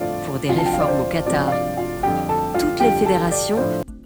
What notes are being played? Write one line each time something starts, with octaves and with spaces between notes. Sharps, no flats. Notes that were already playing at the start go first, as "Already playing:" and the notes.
Already playing: F2 D3 A3 C4 F4 D5 F5
D2 C3 F3 D4 F4 F5
A5
G5
F5
D5
C5
D2 C3 F3 D4 D5
F5
D5
F4 F5
F2 D3 G3 G4 G5
A4 A5
F4 F5
F2 D3 G3 G4 G5
A4 A5
D5
A2 F3 D4 C5